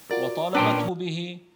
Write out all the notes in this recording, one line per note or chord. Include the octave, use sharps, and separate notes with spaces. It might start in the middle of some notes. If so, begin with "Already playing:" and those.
F4 F#4 A#4 D5
A#2 A#3 C#4 D4 B4 G5 A#5 C6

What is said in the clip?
وطالبته به